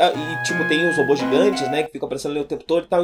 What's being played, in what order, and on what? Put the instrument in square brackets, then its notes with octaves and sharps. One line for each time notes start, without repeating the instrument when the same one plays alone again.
[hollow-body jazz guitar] B2 [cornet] G#5
[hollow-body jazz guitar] F3
C4 B4 D#5
E5 F#5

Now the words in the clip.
E, tipo, tem os robôs gigantes, né? Que ficam aparecendo ali o tempo todo e tal.